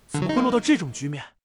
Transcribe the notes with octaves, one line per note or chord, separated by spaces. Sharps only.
D3
F#3
D#4
A#3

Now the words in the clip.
怎么会落到这种局面？